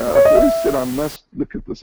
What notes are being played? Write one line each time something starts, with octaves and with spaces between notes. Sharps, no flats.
C#5
D#5
E5